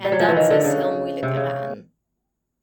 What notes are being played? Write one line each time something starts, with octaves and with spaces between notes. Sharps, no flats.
G3
F#3
F3
E3
D#3
D3
C#3
C3
C#3